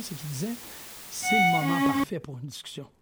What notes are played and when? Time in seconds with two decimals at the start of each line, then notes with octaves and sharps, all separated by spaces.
1.24 F#5
1.65 C#4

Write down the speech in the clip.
c'est qu'il disait c'est le moment parfait pour une discussion.